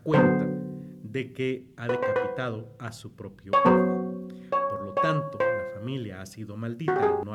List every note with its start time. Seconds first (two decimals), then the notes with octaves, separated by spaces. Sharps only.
0.14 D3 F#3 B3 C5
1.89 B4
2.03 C5
2.16 B4
3.53 C#5
3.65 F#3 B3 C5
4.52 C#5
4.97 C#5
5.40 C5
6.88 F#4
6.96 G4
7.03 G#4